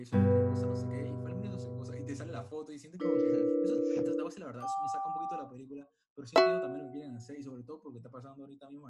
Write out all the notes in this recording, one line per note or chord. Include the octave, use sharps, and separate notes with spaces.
G2 B2
D4 E4 A#4 B4 C#5
G5 D6
F#4 E5